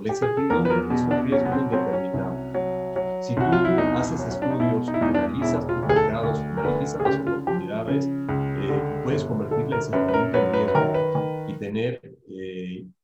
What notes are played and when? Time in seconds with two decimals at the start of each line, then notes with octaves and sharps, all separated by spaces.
0.09 G4
0.22 G#4
0.37 A4
0.50 E2 A#4
0.65 B4
0.70 A#4
0.90 B2
1.11 D4
1.32 F#3 C#4
1.45 B3
1.52 C4
1.72 F#3 C4
1.93 C#4
2.14 C2
2.54 F#3
2.96 F#3
3.37 C2 F#4
3.52 F4
3.65 E4
3.78 E2 D#4
4.19 F#3
4.31 C#4
4.42 D4
4.50 D#4
4.60 B2 E4
4.88 D#4
4.94 E4
5.01 E2 D#4
5.15 D4
5.41 E1 E4
5.69 F4
5.83 D2
5.89 G#4
5.96 A4
6.23 D2
6.57 A#4
6.65 D3 B4
7.00 G#4
7.05 C#3 G4
7.27 F4
7.47 F3 G4
7.88 C#3
8.29 C#2
8.69 D3
9.11 G1
9.51 D3 A4
9.72 A#4
9.93 F#2 B4
10.08 B4
10.14 A#4
10.34 F#3 B4
10.53 B4
10.68 B4
10.75 D#3 A#4
10.94 B4
11.15 D#3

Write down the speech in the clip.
La incertidumbre es un riesgo indeterminado. Si tú haces estudios, analizas tus mercados, analizas las oportunidades, eh, puedes convertir la incertidumbre en riesgo y tener, eh,